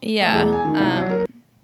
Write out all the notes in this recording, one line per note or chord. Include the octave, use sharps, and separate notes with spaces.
A3
E1
G#5
D#3
C2
F#3
A#4